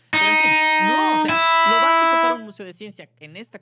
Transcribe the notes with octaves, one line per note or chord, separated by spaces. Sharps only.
D#4
E4